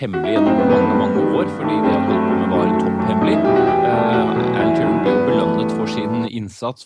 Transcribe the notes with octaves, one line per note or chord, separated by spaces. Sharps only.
F#4
E4
D#4
F#2 C4
B3
D#3 A3 B3
B3
G2
D#3 G3
G2
D#3 A3
G2 C4
F#3 A3
F#2
D#3 F#3 A3
F#2
F#3 A3
E2 D#4
E4
B2 G3 G4
F#4
E2 G4
B2 A3
E2 F#4
B2 F#3
E2 E4
D#3 F#3
G2 B3
E3 A3